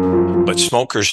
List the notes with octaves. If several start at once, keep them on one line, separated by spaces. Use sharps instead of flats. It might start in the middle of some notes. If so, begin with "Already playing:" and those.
Already playing: F#2
F3
F3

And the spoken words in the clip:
but smokers